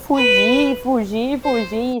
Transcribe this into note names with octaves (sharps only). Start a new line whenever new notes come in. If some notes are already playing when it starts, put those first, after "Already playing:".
B4
C5